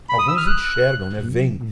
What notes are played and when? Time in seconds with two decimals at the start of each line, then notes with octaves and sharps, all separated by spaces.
0.09 B5
0.19 D#6
0.28 E6
0.37 F6
0.47 F#6